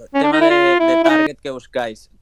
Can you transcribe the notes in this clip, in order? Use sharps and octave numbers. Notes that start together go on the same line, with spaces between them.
C#4
D4
D#4
E4
F4
E4
E4
D#4